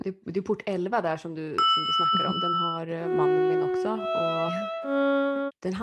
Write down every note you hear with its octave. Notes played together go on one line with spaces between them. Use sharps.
E6
F#4
E5
C#4